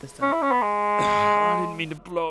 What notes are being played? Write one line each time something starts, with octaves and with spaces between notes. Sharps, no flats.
C#4
E4
C#4
B3
G#3